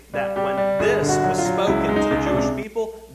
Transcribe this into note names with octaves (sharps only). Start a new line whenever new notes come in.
G3
G3 G4
G3
G1 G#4
D3
F#4
F#3
F4
F#3
C#2 E4
G#3
D#4
C#2
D4
C3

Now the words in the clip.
that when this was spoken to the Jewish people,